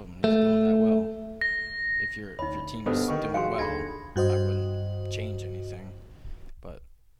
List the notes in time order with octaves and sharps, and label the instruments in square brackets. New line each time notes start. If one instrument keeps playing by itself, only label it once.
[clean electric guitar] A3
[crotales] A#6
[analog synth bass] D2 [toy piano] D#4 C#5 [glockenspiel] B5
[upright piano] G2 B2 [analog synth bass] B3 [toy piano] D4 A4 C5
[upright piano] D#3 C#6
[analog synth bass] F3 [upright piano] F#4 G#4 [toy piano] F5 G#5 C6 [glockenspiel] C#7
[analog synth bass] D#2 [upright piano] D3 G#4 B5 [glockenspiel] G#6 A#6
[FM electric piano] G2 F#4 C5 D#5